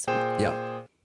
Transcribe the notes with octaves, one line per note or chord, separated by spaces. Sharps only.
A#2 G#4 C5 G5 E7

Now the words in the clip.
zu. Ja.